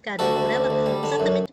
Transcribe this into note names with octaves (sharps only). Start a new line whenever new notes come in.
D2 F#4 A4
D2
D2
D2
G3
D3
F#2